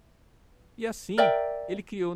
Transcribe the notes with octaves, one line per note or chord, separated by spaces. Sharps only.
A#4 D5 E5 G5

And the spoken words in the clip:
E assim, ele criou